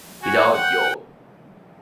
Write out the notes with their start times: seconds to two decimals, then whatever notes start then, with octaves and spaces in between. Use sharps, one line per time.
0.22 F#4 G#5
0.53 F#5 G5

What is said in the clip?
比较有，